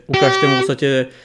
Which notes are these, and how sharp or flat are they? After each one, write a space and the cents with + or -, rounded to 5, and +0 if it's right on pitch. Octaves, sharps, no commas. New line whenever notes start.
G4 -35